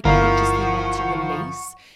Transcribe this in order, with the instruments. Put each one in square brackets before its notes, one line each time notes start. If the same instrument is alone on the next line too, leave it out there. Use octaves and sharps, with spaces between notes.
[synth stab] G1 [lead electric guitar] F3 [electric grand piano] E4 A#4 F5 [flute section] F#5 C#6